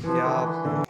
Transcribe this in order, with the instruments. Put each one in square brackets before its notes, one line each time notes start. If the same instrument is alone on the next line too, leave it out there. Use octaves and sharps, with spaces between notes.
[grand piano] E3 [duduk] F3
[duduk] D3
E3
[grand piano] D3